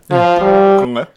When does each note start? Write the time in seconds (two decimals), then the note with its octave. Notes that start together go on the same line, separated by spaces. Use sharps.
0.11 F3
0.41 G3